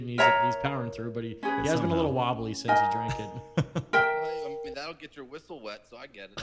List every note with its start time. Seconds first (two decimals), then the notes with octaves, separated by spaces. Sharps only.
0.18 A#4 C#5 E5 A#5
1.43 C#4 G#4 B4
2.68 D#4 A#4 D#5 G#5
3.93 A#4 E5 G5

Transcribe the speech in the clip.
and he's he's powering through. But he, he has been a little wobbly since he drank it. Well, hey, I mean that'll get your whistle wet, so I get it.